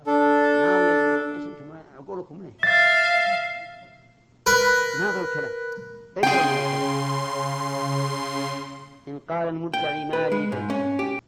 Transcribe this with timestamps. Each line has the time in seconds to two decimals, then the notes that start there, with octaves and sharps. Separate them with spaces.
0.07 D4 A4
2.63 E5 F5 A6
4.46 A#4 B4
6.23 C#3 G#4 G5 C6
9.74 G5
10.13 B4
10.32 G#3
10.52 G#2
10.70 C#4
10.99 G4